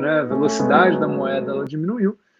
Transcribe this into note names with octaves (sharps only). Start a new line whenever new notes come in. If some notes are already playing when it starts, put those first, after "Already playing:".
Already playing: B3 D#4
A3 C#4
A3 C#4
G#3 B3
F#3 A3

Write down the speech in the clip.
né? a velocidade da moeda ela diminuiu.